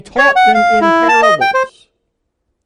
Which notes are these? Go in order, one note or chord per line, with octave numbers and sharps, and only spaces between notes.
C#5
F#5
F5
E4
A5
D#5
G5
C5